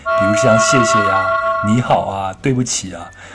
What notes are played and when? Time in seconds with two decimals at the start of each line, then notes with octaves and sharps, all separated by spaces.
0.05 E5 C#6 F6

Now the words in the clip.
比如像谢谢呀、你好啊、对不起啊。